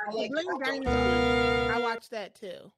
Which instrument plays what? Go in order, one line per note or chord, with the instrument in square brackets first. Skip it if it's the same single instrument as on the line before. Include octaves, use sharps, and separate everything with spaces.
[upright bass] C#2 B2 [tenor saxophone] B3 [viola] A#4 F5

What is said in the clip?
I like Bling Dynasty. I watched that too.